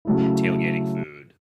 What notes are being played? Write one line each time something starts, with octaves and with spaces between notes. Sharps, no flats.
C#3 F#3 A3 E4